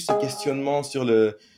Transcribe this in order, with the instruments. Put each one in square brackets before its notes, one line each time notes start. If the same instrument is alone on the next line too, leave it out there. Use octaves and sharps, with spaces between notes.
[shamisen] G#3 G#4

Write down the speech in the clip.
ce questionnement sur le,